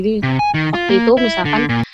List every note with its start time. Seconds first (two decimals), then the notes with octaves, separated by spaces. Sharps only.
0.23 C3
0.39 G#5
0.54 D#3
0.74 F4
0.89 A#3
1.17 E4
1.45 D3
1.69 A#2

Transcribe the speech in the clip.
Jadi waktu itu misalkan